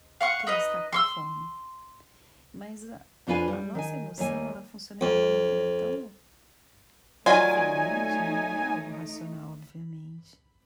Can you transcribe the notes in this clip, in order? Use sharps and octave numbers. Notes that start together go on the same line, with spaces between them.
F5 F#5 C#6
D#4 B4 D#5
C6 C#6 E6
F2 D4 F4 B4 F5 G#5
G3
D#3 G#5
D#2 G3 A#3 G#5
F2
D#3 F#3 A3 D#4 F4 D5 G#5